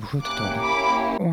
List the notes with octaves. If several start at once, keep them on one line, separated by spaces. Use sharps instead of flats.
A#3 C#4 E4 G4 D6 F#6
B5 D6